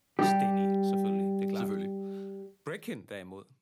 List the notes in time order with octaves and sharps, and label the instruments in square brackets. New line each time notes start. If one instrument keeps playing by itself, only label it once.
[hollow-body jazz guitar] G3 G4